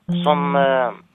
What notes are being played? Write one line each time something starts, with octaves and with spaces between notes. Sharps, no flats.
F3